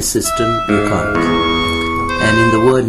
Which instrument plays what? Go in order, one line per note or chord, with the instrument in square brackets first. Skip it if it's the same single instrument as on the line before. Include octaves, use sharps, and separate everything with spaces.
[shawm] E5
[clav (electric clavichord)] G#2 [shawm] F5
[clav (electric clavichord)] E2 [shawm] C#6
[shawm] C5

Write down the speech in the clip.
system you can't. And in the word